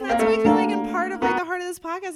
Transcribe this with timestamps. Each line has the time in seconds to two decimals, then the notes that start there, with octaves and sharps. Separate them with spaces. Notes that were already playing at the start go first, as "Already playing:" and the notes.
Already playing: C4
0.09 A#3
0.19 A3
0.45 A3 A#3 D4 F#4 A#4
1.22 B3 F#4 A#4